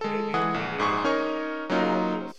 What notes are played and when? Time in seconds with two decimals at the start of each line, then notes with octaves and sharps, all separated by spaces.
0.01 G#3 A4
0.34 E3 G#3 G#4 F#5 D#6 F#6
0.54 A#1
0.78 A#1 G#2 G#4 C#6
1.04 C#4 D#4 A#4 C#5 C#6
1.70 F#3 A#3 C#4 D#4 F4